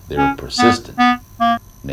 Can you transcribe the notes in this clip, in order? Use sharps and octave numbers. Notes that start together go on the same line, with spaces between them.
C#4
B3
B3
A#3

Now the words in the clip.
they were persistent and